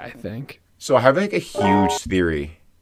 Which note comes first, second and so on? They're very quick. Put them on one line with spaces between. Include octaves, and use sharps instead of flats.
D5 G#4 F#5 A#5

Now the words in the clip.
I think. So I have like a huge theory